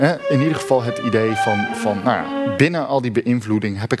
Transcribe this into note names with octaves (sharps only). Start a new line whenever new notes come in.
C#5
G4
D5
G5
A#3
C#4